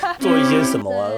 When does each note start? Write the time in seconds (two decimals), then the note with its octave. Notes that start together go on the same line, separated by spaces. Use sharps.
0.21 C4 C#4 E4 G4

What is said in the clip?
做一些什么啊？